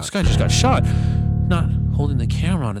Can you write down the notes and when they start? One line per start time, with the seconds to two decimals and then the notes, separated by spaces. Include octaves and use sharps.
0.23 D1 E2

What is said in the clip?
This guy just got shot. Not holding the camera on it.